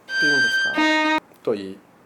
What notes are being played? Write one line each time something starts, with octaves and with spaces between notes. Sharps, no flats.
G6
D#4